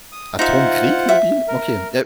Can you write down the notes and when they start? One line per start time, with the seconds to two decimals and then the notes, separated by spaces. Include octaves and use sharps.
0.12 D#6
0.39 D#4 F4 C5 E5 F#5
1.09 E5
1.48 A#4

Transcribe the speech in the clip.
Atomkrieg mobil? Okay, ja,